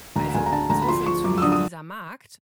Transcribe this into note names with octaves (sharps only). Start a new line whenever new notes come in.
D2 A#5
D2 G#5
A#5
D3 A5
D2 A#5
B5
F3 C6
F3 C#6
F#2 D6
E6
D3 D#6
D#6